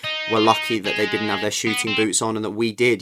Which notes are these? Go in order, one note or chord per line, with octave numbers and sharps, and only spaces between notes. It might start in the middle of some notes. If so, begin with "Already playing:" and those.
D#4
F4
D#4
G#3
B3
C4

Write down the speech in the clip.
were lucky that they didn't have their shooting boots on and that we did.